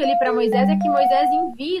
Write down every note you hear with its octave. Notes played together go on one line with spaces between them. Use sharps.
F5
A4
G3
F5
F#5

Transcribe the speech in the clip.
ali para Moisés é que Moisés envie